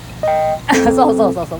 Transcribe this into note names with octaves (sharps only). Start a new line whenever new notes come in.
D#5 G5
C4 A4